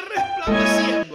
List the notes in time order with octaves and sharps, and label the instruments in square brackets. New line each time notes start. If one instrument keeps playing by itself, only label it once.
[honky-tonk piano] G5
[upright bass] G#3 A#3 [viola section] E4 C#5 G#5 [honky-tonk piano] A4 [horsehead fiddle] D#5